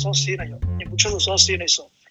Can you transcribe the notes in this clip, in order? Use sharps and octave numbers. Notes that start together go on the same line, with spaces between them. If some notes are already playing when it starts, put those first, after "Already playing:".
Already playing: C#3
A#2
F2
G#2
F2